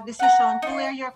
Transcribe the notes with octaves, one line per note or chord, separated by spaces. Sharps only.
F#5 A#5
D#4 F4